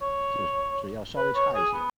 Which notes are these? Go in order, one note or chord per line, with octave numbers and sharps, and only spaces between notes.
C#5
B4
C#5
G#4
B3